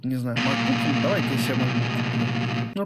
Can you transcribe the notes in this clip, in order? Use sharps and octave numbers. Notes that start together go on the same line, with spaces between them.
C2 A#2